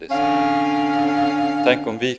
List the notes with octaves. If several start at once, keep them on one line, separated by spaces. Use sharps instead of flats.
D3 C#4 F5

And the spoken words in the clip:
disse her. Tenk om vi